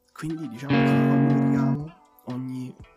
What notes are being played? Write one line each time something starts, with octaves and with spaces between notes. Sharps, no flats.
C#3 A#3